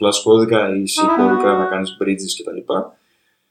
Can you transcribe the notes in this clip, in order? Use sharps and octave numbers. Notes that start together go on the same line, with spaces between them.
D#4
E4
B3
F#4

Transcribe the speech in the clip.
κώδικα ή C κώδικα, να κάνεις bridges κτλ.